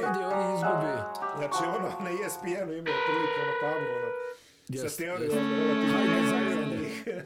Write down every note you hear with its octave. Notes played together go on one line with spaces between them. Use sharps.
F#4 G#4
G3 A#5
F#3 G#3 E5 F#5
G4
F3 F#4 C#6
A#4 B4
A3 C#4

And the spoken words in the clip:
ovdje, ovi izgube. Znači, ono, na ESPN-u imaju otprilike ono tablu, ono, Jeste, sa teorijom jeste. relativiteta Hajde za njih.